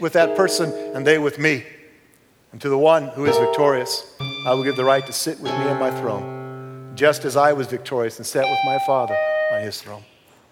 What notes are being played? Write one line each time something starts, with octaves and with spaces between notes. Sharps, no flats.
D#4 G#4 A#4 E5
G4 A4 A#4 E5
C#3 D6
C3 A4 C#5 G#5
G5
D#5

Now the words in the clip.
with that person, and they with me. And to the one who is victorious, I will give the right to sit with me on my throne, just as I was victorious and sat with my Father on His throne.